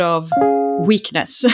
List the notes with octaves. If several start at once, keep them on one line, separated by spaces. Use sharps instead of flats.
C#4 G#4 F5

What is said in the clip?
of weakness